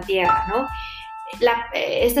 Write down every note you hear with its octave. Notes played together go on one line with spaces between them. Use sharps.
A5 E6